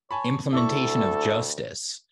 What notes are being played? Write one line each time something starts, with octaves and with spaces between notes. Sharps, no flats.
C#5 G#5 A5 B5
D2 E4 A4 D5 C#6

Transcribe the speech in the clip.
implementation of justice.